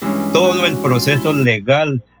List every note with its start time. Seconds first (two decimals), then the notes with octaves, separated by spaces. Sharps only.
0.02 G2 E3 G#3 C#4 E4
0.43 F#4
0.84 F4
1.13 E4